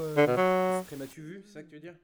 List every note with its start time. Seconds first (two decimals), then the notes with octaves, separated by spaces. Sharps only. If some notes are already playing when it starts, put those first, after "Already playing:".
0.17 D3
0.27 B2
0.37 F#3